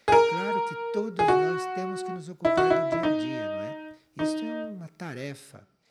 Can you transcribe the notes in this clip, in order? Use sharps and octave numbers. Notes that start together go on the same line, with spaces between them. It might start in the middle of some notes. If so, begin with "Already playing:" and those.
G#4
A#4
G#4
F#4
E4
F#4
E4
E4
D#4
D#4